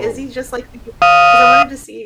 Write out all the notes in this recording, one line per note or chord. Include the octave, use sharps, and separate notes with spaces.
F5 D#6